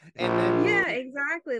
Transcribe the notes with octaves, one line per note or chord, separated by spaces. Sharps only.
A#1 A#2